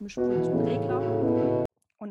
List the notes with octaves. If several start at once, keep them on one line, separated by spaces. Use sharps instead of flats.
B2 F#4
E3
A2 C#3
A2
F#4
A2
B2 E4
C#3